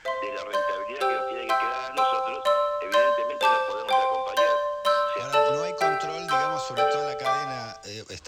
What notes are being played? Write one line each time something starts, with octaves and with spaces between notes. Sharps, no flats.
C5 E5 C6
D5 C6 G6
G4 C5 G5 E6 G6
E5 G5 C6 E6 G6
C5 G5 C6 E6
D5 C6 E6
D5 C6 G6
C5 A5 D6 G6
C5 G5 C6
D5 C6 G6
D5 C6 E6 G6
A4 D5 A5 E6
G4 E5 G5 E6 G6
C5 G5 C6 E6 G6
A4 D5 G5 E6 G6
E5 G5 D6 G6